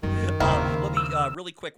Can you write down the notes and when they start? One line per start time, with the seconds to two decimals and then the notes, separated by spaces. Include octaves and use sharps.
0.03 F#2 D#3 F3
0.40 D#2 C#3 A#3 C4 E4
0.97 E6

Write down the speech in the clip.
uh, let me uh, really quick.